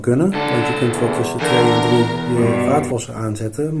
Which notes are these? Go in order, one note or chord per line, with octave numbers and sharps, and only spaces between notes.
C#2 D3 A4
E2
E2 D3 A#4
G2 B2 F#4